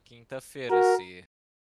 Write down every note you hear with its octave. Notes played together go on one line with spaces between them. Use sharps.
F#4 A#4